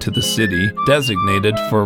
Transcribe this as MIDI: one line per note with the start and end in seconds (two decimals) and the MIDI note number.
0.13 0.35 102
0.38 0.50 93
0.52 0.69 92
0.77 0.93 86
1.01 1.14 101
1.15 1.38 86
1.52 1.68 76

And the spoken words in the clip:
to the city, designated for